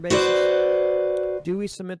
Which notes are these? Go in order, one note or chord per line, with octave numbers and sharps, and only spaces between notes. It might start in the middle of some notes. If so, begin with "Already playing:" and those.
F#4 B4 C5 D5